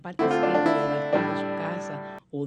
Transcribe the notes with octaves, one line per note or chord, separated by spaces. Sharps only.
D3 A3 C4 E4
F4
D4
D4
E4
A2 G3 D4